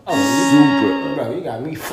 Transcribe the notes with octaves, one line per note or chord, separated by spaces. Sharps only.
C#4 A#5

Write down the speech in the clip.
Oh, you- super up. Bro, you got me.